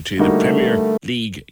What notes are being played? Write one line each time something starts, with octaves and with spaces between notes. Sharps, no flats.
D3 G3 A3 A#3 D#4 F#4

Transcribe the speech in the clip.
to you the Premier League